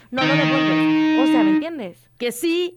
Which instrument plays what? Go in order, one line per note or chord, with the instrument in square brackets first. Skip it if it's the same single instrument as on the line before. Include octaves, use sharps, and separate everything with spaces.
[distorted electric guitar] D#4 G5